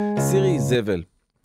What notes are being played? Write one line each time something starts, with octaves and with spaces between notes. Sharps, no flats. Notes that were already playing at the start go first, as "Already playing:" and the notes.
Already playing: G#3
C#2